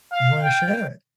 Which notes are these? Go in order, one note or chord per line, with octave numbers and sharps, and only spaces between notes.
F5
G5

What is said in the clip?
you want to share it.